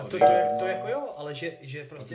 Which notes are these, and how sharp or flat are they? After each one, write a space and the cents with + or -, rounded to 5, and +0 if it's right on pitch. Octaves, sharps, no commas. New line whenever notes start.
A#4 +35 D5 +0 F#5 +0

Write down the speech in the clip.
to, odejde to, je, Brno, to jako jo, ale že, že prostě...